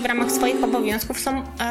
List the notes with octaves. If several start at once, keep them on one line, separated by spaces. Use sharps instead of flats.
C4 C#4 F#4 G4 A4